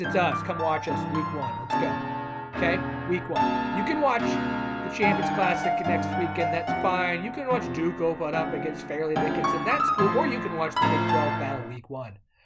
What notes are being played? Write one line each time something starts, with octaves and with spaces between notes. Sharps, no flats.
G#1 G2 E3 G6
D6
A5
G#1 G2 E3 A5
C6
A#5
E1 E2 C#3 A5
E1 E2 C#3
C#2 B2 A5
C#2 B2
G1 G2 D#3 G#5
G5
F#5
F5
G1 G2 D#3 F5
F#5
F5
E2 C3 F3 F#5
E2 C3 F3
D2 C#3 F3 F#5
D2 C#3 F3 G5
C#6
D#6
E6
D#6
A1 A2 F3 C6
B5
A1 A2 F3 A#5
A5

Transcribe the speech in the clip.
It's us. Come watch us. Week one. Let's go." Okay, week one. You can watch the Champions Classic next weekend. That's fine. You can watch Duke open up against Fairleigh Dickinson. That's cool. Or you can watch the Big 12 battle week one.